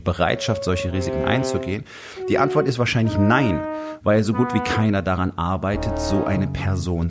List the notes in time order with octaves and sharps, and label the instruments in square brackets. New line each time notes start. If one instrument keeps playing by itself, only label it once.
[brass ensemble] C#5
C3
F#4
[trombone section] D#4
B3
[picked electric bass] D#1 [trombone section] A2 C#4 D#4
[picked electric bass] F#2 C#3